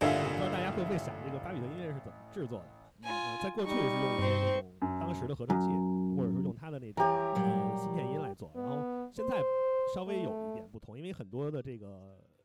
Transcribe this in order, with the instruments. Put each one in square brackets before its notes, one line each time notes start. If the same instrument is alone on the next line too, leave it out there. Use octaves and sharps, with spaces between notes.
[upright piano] A1 E5 F5 [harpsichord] G2 A#2 D3 [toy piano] D4 G#5
[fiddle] F4 G#5
[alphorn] G3 [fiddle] D#4 C#6
[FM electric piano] G2 [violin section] C4 C5
[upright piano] F#2
[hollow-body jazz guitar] F#2
[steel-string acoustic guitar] E3 C#5 [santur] G4 A#5
[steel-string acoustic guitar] A#2 F#3 G3
[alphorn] B3
C5
A3